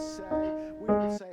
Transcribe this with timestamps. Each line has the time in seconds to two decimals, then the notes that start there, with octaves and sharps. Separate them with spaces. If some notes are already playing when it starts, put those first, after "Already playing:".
Already playing: D#4
0.31 D#4
0.88 G#3 G#4